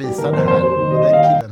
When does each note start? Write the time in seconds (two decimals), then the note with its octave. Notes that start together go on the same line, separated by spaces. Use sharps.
0.04 G3 G4
0.18 D#3 A#4
0.32 F2 C5
0.48 F2 C5
0.62 G3
0.77 D#3
0.91 G3 D#5
1.02 D#3 D#5
1.13 F5
1.24 G5